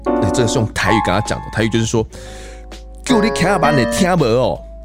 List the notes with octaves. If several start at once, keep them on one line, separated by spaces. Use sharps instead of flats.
B3 C#4 D4 F4 F#4
G#5 A5 C6 C#6
C#3
A#3 D5 D#5 A#6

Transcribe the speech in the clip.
这个是用台语跟他讲的，台语就是说：“叫你开把你听不哦。”